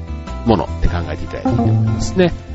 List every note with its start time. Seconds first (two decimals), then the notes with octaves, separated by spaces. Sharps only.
1.45 C4
1.52 A#2
1.58 A#3
1.65 A2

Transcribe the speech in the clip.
ものって考えていただいていいと思いますね。